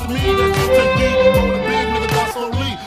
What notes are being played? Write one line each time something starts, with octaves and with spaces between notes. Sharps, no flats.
G2 G3 G4
C5
C5
A4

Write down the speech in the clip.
to me that you'll take the bone and big nigga die slowly.